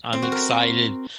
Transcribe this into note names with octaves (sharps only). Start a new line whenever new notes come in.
C4
F#4
A#4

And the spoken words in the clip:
I'm excited